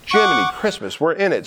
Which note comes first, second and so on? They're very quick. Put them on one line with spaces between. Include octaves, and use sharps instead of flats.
C#6 F#5 D6